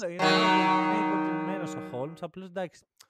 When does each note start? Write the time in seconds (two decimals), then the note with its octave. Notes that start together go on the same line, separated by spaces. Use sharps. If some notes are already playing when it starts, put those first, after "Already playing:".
0.19 D#3 F#3